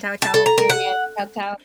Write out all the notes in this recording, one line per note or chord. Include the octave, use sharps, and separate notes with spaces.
A5
A4
A#5
A#4
F#5